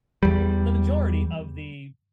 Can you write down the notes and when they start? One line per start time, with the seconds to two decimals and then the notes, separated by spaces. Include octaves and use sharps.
0.23 E2 G3